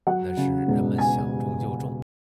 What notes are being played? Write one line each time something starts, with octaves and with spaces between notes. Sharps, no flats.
F#3 F#5
C#3
E1
G#5